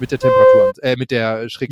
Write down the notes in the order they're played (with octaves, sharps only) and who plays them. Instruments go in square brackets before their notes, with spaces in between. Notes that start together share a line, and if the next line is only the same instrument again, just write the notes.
[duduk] C5